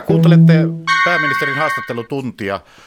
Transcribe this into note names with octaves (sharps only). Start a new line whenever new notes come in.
E3
C#6 F#6 G6 A#6 C7 C#7